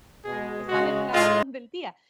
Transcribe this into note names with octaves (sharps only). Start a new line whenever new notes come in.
B2 G#3 G#4
C#3 G#3 F#4
A2 G#3 F4